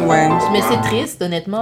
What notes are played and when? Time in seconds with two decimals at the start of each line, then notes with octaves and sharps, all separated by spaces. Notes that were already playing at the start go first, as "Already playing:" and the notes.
Already playing: C2 B2 D4 D5 F#5
0.09 A3 E5 G5
0.30 B2 A5 C6
0.51 A3
0.73 A2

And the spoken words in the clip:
Ouais. Pourquoi? Mais c'est triste, honnêtement.